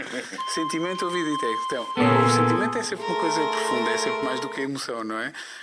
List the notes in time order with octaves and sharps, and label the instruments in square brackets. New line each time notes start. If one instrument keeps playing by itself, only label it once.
[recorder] C6
[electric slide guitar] A#2 A#3 B3 [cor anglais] G#4 [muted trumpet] A4
[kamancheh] A3 C6 [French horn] G#4 [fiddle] A#4